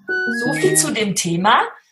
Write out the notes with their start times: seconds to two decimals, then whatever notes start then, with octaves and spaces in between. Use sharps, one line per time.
0.08 F#4 F#6
0.27 A#3
0.33 G#6
0.45 D#3
0.58 A#6
0.64 D#3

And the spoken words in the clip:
So viel zu dem Thema,